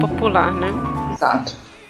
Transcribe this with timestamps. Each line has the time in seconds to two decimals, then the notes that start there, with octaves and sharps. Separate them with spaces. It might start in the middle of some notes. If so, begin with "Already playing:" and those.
Already playing: F#5
0.08 E1 E2 C#3 E3
0.41 D6
0.52 C#6
0.63 B5
0.74 D2 C#3 E3 B3 D6
0.85 C#6
0.95 A5